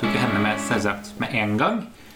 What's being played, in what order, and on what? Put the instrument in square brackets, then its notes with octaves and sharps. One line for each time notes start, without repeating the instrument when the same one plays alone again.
[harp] G#3 [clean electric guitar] C#4 D4 E4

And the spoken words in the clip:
tok henne med selvsagt med en gang.